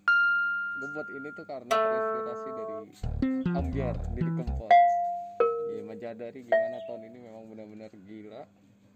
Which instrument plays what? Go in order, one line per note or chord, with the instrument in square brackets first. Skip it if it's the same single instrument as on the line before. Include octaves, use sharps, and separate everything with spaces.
[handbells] F6
[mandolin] A3
[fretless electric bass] D1
C4
F3
D#2
A1
D1
E3
C2
[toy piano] F5
A#4
E5